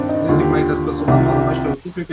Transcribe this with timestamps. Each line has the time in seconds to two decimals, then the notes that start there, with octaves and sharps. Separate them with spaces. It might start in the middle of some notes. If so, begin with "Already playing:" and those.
Already playing: G2 D#3 C4 D4
0.09 D#4
0.29 D#2 D3 F4
0.40 G4
0.50 F4
1.08 C2 C3 D#3 G4
1.19 F4
1.30 G4